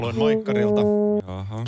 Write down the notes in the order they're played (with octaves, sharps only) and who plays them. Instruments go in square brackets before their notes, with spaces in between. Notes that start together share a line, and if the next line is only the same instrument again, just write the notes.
[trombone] A3
G#3